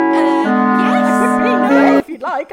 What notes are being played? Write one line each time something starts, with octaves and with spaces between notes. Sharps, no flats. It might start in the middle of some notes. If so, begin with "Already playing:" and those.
Already playing: A2 F#3 C#4 E4
D3 G#3 B3
C#2 C#3 F#3 C#4